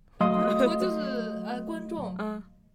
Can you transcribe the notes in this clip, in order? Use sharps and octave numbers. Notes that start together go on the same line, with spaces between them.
F#3 A3 D#5 F5 C6 D#6